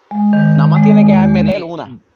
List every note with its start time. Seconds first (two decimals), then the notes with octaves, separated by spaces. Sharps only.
0.11 G#3
0.33 D#3
0.55 D#3
0.76 G#3
0.98 E2
1.19 E2